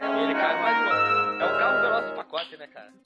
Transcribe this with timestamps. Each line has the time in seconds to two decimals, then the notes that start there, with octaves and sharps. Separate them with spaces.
0.02 G#3 A3 C4 C#4
0.33 D#4 F4 F#4
0.65 A#3 A#4
0.91 G#2 E6
1.40 D#2 A#2 G#3 C#5 E5 F6